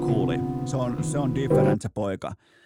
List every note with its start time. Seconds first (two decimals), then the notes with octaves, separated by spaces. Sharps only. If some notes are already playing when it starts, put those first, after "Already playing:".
Already playing: D3 F3 B3
0.08 C3
0.98 D#3
1.50 B2 D3 G3 C4